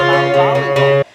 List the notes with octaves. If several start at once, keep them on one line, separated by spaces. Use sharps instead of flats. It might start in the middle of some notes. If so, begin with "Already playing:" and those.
Already playing: C#3 F4
C#4
C#3
C#3
C#3